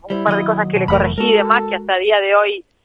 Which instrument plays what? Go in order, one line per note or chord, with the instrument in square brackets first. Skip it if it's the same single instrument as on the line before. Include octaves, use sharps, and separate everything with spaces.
[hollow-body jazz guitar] G3 C5 [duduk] E4
[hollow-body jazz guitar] D#2 F#3 D#5
[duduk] B2
[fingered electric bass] F1 E3 F#3 [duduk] A3 [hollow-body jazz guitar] A#4 F#5 B5
[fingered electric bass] G#3 [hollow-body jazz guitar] F#4 A#4 [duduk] A4